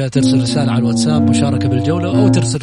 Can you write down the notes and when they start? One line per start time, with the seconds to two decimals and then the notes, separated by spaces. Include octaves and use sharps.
0.15 A#2 C4
0.47 A#2 A#3
0.81 A2
1.14 G2
1.46 G2
2.12 A#2 C4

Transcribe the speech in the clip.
ترسل رسالة على الواتساب مشاركة بالجولة أو ترسل